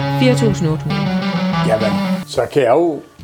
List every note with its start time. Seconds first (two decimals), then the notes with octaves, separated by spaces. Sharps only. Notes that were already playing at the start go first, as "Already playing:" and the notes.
Already playing: C#3
0.90 G3
1.06 F#3
1.22 G3
1.33 E3
1.37 F#3
1.53 E3
1.80 G3
1.92 G3
2.04 F#3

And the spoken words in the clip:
4.800. Jamen, så kan jeg jo